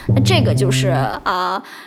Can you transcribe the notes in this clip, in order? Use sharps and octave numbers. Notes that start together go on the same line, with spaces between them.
G2 A#2
C3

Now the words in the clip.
那这个就是啊。